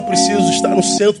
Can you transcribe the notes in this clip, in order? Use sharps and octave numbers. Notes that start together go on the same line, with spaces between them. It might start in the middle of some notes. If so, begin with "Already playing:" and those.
Already playing: F5
F#3 A3 C#4 F#4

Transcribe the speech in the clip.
preciso estar no centro